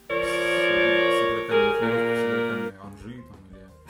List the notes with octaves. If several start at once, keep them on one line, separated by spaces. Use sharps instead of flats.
F3 A#4 C#5 D5
G4 G#4 A#4
A#2 A#4